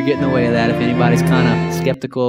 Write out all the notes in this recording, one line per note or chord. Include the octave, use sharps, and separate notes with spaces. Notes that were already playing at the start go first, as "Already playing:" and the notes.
Already playing: E4
F2 D3
F4
E2 C3 E3
F4 A4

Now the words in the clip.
get in the way of that. If anybody's kind of skeptical